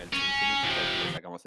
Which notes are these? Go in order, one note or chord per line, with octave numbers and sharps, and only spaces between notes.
C#4
C3 F3